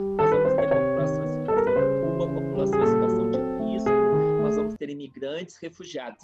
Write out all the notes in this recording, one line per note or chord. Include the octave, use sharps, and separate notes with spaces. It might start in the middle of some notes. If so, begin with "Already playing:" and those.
Already playing: G3
D#3 A4
B4
C4 C5
C#5
C3 C#5
D#3
B3
G3 A4
A#4
B4
C#3 C5
E3
C#3
G3
G#4
A#2 A4
F#3
C4
A3
C3 G#4
D#3
A3